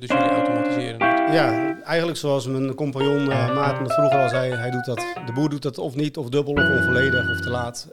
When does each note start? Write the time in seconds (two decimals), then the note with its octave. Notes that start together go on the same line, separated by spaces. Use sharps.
0.10 C#4 D4 C5 D5 F5
1.01 E4 G4 F5 C#6 G6
3.01 A#4
3.31 A#2
3.48 D4
3.63 C3
3.90 E5
4.12 F4
4.33 C#5
4.52 F#5
4.97 F4
5.16 F#3
6.56 F#2 E3 F#6